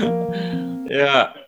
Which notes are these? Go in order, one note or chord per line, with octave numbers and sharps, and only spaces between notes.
F3 A#3
F3
C4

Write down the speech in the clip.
yeah.